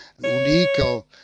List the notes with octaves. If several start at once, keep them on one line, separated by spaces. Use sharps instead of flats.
C#5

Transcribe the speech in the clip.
o níquel,